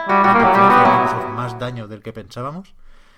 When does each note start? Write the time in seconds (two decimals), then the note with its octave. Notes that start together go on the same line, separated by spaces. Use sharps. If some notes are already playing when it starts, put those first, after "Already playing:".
Already playing: E4
0.09 G3 F#4
0.24 G3 F#4
0.34 A#3
0.39 F#3 G4
0.54 G3 G4
0.70 B3 F#4
0.85 F#3 E4